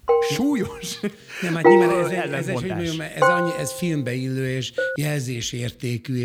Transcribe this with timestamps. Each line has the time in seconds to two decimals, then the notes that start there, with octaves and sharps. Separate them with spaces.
0.08 A#4 G5 C6
1.65 F4 A#4 G5 A#5
3.22 C5 G5 C6
4.78 C5